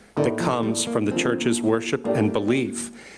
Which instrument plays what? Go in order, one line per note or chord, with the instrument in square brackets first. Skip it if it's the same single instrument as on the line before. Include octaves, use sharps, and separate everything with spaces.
[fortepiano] A2 A3 D#4 A#4 D5 [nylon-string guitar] D3
[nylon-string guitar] F3
G3
A#3
[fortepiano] D#2 D3 F3 A#3 F4 [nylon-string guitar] C4
[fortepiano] A2 A3 D4 G4 D5 [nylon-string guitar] A#3